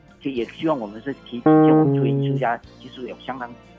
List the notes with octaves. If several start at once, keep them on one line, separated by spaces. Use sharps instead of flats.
D#3
C#3